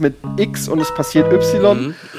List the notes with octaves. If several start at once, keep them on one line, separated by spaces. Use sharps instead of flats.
C#3 G#3
B4 A#5 E6
G#2 E3 B4 D#5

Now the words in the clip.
mit X und es passiert Y.